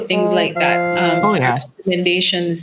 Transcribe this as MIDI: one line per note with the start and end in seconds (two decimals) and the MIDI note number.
0.13 0.43 56
0.56 1.33 53
0.56 1.37 77